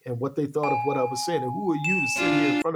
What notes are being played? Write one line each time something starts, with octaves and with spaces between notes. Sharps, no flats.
G#5
E7
D4 F4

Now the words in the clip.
and what they thought of what I was saying. And who are you to sit here in front